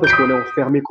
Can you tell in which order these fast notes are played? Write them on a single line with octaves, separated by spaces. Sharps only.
G6 D7 B6 D#6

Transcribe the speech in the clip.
parce qu'on est enfermé